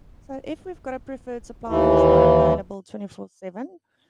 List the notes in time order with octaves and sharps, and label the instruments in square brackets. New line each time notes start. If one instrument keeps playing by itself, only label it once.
[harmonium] D#2 E3